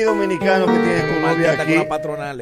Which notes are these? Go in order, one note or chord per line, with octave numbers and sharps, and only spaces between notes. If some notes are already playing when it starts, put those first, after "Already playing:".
E4 B4
G3 A4
A#3 F#4 G4 A#6
D#3 C#7
D#5